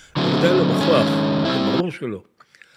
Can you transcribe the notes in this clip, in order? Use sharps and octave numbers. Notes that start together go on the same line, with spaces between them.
D3 F#3 A3 C4
D#3 G#3 C#4
G3 C4 E4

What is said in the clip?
בוודאי לא בכוח, זה ברור שלא.